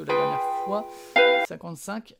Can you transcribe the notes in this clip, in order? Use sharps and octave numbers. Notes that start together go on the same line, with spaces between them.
F4 G#4 B4 G5
E4 G4 B4 F5